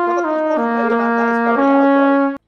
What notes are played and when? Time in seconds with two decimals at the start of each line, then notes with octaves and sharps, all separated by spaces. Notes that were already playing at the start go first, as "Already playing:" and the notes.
Already playing: F4
0.25 D#4
0.58 A#3
0.91 A#3
1.57 C#4